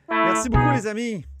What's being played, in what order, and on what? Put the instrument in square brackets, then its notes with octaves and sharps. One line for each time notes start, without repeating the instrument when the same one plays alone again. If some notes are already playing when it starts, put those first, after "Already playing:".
[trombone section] A3 E4
[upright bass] B2 [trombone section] D#4 G#4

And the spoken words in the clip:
Merci beaucoup, les amis.